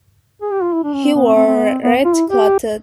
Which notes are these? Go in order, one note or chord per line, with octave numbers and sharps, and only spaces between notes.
G#4
G4
F4
E4
D4
C#4
C4
B3
C4
C4
C4
B3
C4
B3
F4
E4
G4